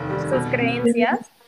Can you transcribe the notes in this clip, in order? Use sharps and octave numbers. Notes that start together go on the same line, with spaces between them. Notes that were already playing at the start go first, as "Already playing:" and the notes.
Already playing: F1 D#2 D#3
G3
B2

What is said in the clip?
sus creencias